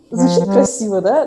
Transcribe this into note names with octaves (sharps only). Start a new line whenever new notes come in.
F3
F3
G3